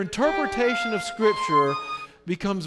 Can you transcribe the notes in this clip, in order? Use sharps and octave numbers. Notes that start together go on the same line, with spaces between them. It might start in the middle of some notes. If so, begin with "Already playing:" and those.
G4
F5
C6
D#6